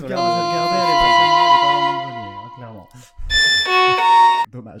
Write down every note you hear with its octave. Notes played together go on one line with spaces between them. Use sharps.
F4
B5
A6
F#4
A#5